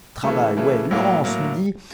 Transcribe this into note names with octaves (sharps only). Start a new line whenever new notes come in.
C#3 E3 A3
C#3 E3 A3
A2 F#3 A#3
A2 F#3 A#3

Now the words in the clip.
travail. Ouais, Laurence nous dit